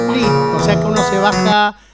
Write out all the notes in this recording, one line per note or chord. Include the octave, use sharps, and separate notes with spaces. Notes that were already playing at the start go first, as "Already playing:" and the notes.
Already playing: A#2 F3
C#3
E2
B3
F#3